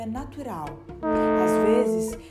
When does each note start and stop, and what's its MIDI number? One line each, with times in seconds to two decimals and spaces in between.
1.04 2.12 57
1.04 1.80 63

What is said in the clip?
é natural. Às vezes,